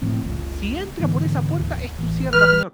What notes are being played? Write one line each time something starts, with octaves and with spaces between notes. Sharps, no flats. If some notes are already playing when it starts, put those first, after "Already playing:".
A2 F3 C4
F#1 C#2
G#2 D3 E3 B3
D2
A1 E3
E3 B4 F6